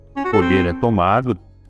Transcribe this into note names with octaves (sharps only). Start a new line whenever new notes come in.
C#4
F#4
A4
C4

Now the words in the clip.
o poder é tomado